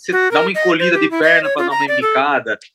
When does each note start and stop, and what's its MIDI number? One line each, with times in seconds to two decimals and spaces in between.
0.12 0.31 66
0.31 0.47 70
0.55 0.71 75
0.79 0.91 72
0.94 1.10 67
1.11 1.20 64
1.23 1.44 75
1.44 1.54 73
1.58 1.67 65
1.71 1.85 82
1.88 1.99 74
2.02 2.18 69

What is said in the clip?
você dar uma encolhida de perna para dar uma embicada,